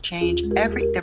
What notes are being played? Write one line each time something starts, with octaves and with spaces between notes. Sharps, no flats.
D#2 F4 G#4
G#3
G4 A#4
D#2
G#4
G4 A#4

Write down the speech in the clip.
change every there